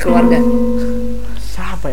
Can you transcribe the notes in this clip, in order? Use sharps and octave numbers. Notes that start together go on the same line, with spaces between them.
A#3 B3 A4 B4 C5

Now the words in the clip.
keluarga. Siapa